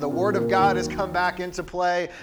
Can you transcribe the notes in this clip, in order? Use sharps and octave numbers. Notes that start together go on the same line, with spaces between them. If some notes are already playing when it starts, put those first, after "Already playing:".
Already playing: C3
A#2
A#3
D#2
F#3